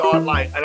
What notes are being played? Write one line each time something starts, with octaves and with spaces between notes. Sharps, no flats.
G4
E3 E4
E2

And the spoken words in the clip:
on like, and